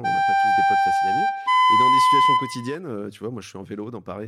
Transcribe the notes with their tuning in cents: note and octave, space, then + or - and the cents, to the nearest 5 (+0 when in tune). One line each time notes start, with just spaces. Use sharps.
G5 +5
B5 +45